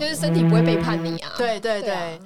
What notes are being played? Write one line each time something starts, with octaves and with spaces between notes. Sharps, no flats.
E3